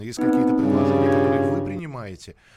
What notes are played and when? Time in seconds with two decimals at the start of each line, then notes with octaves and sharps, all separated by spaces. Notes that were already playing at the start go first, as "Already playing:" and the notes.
0.19 B3 C4 D#4
0.62 G2 C#3 G3
1.02 F4 G#6